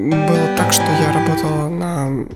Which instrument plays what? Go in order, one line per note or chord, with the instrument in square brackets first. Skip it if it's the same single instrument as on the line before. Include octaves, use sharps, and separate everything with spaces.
[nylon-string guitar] G3 [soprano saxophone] G4
[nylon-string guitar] B3
G#2
E3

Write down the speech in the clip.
было так, что я работала на...